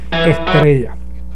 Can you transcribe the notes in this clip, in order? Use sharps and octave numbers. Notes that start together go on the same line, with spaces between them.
E3 E4
F#3